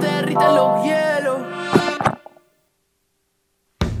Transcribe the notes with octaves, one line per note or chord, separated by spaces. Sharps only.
D#5 F5 A5 B5 C#6 E6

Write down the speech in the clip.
derritan los hielos.